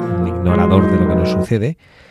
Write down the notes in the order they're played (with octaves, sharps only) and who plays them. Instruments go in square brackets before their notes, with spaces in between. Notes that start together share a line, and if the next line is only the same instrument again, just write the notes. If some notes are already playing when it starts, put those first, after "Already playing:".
Already playing: [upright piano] A#2 [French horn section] F3
[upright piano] A#2
[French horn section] F#3 [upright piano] G#3
[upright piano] D#4
F1